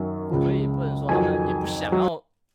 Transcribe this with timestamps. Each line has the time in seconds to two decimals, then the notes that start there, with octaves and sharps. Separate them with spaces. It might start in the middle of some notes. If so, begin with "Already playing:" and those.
Already playing: F#2 D#3 F#3
0.30 C#2 C#3 F3
1.09 F2 D#3 F#3 G#5
1.92 F#3